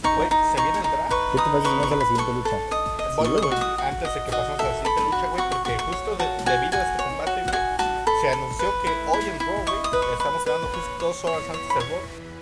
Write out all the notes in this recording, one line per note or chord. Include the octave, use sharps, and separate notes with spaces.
D#4 C#6
D#4
D#4 C#6
D#4
B4 C#6
D#4 D#6
B4 C#6
C#6
B4
B5
A4 C#6
A4
D#5 D#6
D#5
D#5 C#6
D#6
C#6
F#4
D#6
F#4
D#5
F#4 D#5
A4 E5
A4 B5
F#4
F#4 C#6
C#6
F#4 C#6
C#6
C#5
F#4 A5
F#4 G#5
F#4 G#5
C#5
F#4
F#5
F#4 G#5
F#4 A5
A4 B5
A4
B4
E4
E4
E4
D#5 C#6
D#6
B4
C#6
B4
B4
C#5
C#5
C#5
C#5
B5
C#5 C#6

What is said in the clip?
Güey, se viene el draft. ¿Qué te parece si y- vamos a la siguiente lucha? Voy, Sí, voy, güey. Antes de que pasemos a la siguiente lucha, güey, porque justo de- debido a este combate, güey, se anunció que hoy en Raw, güey, estamos hablando justo dos horas antes de Raw,